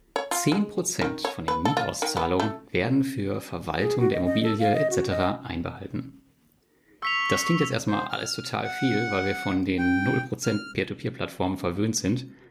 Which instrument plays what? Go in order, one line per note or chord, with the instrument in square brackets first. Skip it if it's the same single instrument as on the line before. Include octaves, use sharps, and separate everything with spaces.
[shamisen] C#5
F4
G#3
D#3
C#5
B4
A4
F4
D#3
B3
A3
[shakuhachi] G#4
F#4
D#5
D#5
A4
F5
D#5
F#4
D#5
[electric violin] C#6 [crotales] E6 B6 F7
[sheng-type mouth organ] C5
F6
F#5
G5
F6